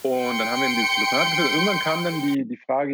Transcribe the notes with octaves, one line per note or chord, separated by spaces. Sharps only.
G5 C6 G6 C#7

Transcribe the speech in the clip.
Und dann haben wir eben dieses Telefonat geführt und irgendwann kam dann die, die Frage,